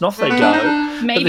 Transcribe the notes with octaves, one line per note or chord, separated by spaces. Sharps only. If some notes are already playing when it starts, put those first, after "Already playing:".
A3
B3
D4
D#4
D4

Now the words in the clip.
and off they go. Maybe